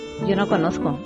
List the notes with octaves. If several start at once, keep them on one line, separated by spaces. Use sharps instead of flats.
D3 A3 E4 A4
E3 A3 D4 F#4
B3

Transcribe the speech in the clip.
Yo no conozco.